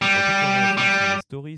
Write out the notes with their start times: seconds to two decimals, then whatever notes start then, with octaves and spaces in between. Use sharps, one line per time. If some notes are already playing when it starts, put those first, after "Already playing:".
0.02 G3
0.77 G3